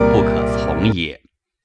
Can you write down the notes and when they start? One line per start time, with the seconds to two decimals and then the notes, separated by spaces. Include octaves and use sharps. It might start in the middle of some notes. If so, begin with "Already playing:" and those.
Already playing: C2 A#2 G3 A#4 D5